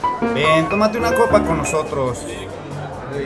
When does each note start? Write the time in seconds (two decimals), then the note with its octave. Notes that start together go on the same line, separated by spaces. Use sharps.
0.04 B5
0.22 A#3
0.44 C#6
0.71 D#7
0.99 E2
1.11 C5
1.30 D2
1.65 D#7